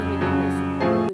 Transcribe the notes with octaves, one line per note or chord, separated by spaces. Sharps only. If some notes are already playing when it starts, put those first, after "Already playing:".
Already playing: F2 C#3 F#3
F2 C#3 F#3
A2 F3 A3 C4 G#4 G#5